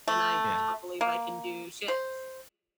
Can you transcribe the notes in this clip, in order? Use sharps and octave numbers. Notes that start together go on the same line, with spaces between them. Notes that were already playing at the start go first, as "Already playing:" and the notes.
A3
A#3
C5